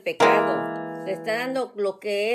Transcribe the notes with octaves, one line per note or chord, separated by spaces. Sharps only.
E3 G#3 A#3